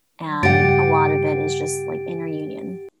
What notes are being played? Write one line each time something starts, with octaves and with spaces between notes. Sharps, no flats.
G2 C#3 G4 F#5 A6 D7